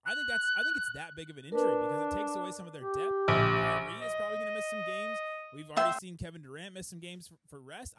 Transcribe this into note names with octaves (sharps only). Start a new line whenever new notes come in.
F#6
D4 A#4 B4
G4
A#1
D#5
E5 G5 C6